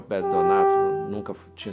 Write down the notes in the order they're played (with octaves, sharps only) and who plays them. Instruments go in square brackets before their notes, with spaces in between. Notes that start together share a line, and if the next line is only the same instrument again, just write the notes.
[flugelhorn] G4